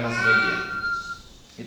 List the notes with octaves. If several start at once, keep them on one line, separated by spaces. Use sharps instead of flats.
F6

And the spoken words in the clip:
nás vedie. Je